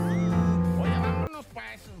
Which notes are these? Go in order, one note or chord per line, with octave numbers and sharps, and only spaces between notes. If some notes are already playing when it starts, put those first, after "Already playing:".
Already playing: A#1 A2 F3 A3 F4 G4 A4
F2 E3 A#3
F2 E3 A#3 G4 A#4
A4 C5